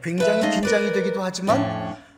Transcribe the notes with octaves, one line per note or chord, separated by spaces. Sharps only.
F3 B4 E5
G#3 A3 C#4 D#4 D#5 F5
A#4 B4 D5
F2 A2 C#4 D4